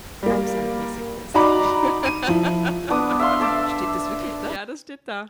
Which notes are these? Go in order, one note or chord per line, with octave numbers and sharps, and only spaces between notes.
G3 A#3
D#4 F#4 D5 A#5 B5 D6
D#7
F3 E4
B3 D4 D6 D#6
E5 F5 C6
E5 A5 D6